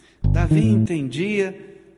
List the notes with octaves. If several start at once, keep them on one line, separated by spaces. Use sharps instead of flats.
G1
D#3
A2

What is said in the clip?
Davi entendia